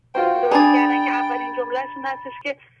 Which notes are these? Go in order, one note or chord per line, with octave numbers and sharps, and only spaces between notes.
F4 F#4 C5 G5
D4 G#4 D5 G#5 A#5 B5 A6